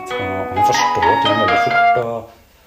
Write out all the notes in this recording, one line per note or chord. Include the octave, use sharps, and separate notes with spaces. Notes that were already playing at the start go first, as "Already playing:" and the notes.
Already playing: F#4
B3
G#4
A#5
B5
C#4 A#5
D#5
A#3 F5
F5